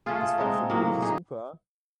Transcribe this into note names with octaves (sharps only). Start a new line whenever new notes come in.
A3 C#4 F4 G#4
G#3 C4 D#4
A2 F#3 A#3
D#4 G#4